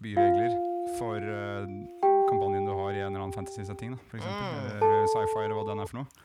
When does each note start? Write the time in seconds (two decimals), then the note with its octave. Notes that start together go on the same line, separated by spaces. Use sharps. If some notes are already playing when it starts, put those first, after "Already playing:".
0.16 F4 F5
2.03 G4 G5
4.81 A4 A5